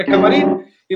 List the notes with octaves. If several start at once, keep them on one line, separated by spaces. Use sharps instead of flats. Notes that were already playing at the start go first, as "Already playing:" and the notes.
G#2 C#3 F#3 G3